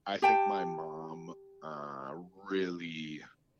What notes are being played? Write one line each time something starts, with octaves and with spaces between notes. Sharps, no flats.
G4 G5 A5